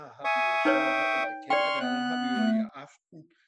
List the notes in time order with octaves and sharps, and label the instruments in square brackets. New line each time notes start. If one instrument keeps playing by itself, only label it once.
[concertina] E5 C#6 D#6 [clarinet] G#5
[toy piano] D#4 B4 C#5 [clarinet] G5
[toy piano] D5 G5 [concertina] C6 C#6 F6
[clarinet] B3 [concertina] F#6
[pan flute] A3